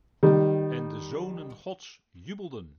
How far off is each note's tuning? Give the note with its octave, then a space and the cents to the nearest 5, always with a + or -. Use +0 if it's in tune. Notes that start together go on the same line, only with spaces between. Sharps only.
D#3 -20 G3 +0